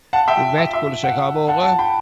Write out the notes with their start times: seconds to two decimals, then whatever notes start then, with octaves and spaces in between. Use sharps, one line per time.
0.13 F#5 A5
0.28 E5 G5
0.58 E5
0.73 E5
1.04 F#5
1.48 F#5 A5
1.63 F#5 A5
1.79 G5 B5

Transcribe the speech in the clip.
Du vet hvordan jeg har vært,